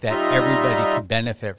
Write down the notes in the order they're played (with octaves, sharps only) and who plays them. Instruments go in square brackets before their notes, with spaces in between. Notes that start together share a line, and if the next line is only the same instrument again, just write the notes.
[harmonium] G3 D#4 F4 D#5 E5 A#5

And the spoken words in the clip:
that everybody could benefit